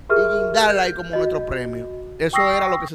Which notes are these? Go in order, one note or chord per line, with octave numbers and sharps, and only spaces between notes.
G4 G#4 A#4 E5 F6
G6
F#4 D#5
G5 C#6 D#6 E6 A#6 C7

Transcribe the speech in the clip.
y guindarla ahí como nuestro premio. Eso era lo que se